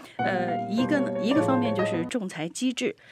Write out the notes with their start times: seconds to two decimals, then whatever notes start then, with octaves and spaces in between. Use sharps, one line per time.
0.19 A#2 G3 B3 F#5
0.48 F5
0.77 B2 G3 A#3 C5
0.96 C#5
1.15 C#5
1.31 D5
1.36 A2 F3 G#3 C#5
1.50 C5
1.65 C#5
1.79 D#5
1.93 B3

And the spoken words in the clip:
呃，一个呢一个方面就是仲裁机制，